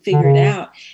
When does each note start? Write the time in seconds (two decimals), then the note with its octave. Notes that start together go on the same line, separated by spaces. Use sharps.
0.12 D3
0.23 C#3